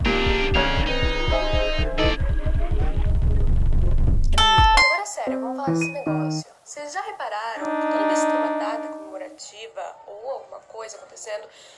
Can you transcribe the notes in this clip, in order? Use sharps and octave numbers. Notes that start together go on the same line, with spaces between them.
D#2 A#2 D4 G4 A#4
D2 C4 C#4 F5
C4 D#4 B4
C5 D#5 E5 G#5
D#2 E3 D#4 A4 D5 D#5
A4
C6
C4
E3
D#7
D#3
D4 D#4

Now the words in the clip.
Mas agora é sério, vamos falar desse negócio. Vocês já repararam que toda vez que tem uma data comemorativa ou alguma coisa acontecendo,